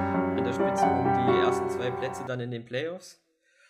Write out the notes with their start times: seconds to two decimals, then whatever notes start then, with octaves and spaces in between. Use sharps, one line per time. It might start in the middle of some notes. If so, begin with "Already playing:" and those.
Already playing: F#2 G3 C#5
0.14 F#2
0.37 G3
0.59 G3 D5
0.78 G5
0.82 F#2 F#5
1.05 G3 G4
1.27 G3 F#4